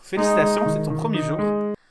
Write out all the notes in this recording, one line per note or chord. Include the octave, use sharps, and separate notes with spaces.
G#3 D#4
G#3
D#3
D#3
D#4
G#3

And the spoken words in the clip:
Félicitations, c'est ton premier jour.